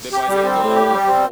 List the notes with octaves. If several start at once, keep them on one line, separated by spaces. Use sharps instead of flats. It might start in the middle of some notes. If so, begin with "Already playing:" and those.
G4
G3
C4
A2
G4
G3
C4